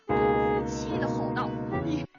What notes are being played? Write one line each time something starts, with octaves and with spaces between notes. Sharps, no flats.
C#2 B2 A#3 D#4 G#4
C#2 B2 A#3 D#4
E2 C#3 E3 G4